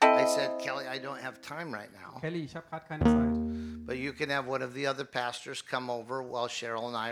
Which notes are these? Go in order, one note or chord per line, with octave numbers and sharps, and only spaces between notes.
C4 E4 A4 D#5
D#2 A#3